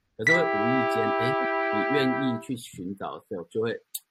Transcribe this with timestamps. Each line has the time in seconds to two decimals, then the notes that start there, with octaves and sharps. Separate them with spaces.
0.27 E4 G4 B6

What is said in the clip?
可是会无意间，诶，你愿意去寻找的时候，就会